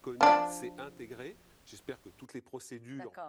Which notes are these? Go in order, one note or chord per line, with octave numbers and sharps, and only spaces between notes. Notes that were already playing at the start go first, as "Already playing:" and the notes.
F3 D4